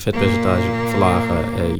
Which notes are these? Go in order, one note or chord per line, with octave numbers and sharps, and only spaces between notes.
A#2 A#3